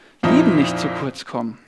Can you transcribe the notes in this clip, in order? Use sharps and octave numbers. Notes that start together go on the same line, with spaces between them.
F2 A#2 F3 C4 D#4 E4